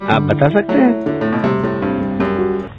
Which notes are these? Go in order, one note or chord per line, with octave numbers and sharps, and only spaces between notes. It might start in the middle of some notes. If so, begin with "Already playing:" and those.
Already playing: G3
D3
E4
E4
F#3 A3
E4
D3 E4
A2 A3
B2
C3 G3
A2 G3
G2 C4
G3
F#2 G3
F#4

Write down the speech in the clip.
आप बता सकते हैं।